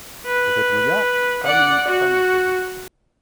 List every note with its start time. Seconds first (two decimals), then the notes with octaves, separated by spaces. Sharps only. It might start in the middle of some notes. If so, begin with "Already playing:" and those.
0.26 B4
1.43 D5 F#5
1.88 F#4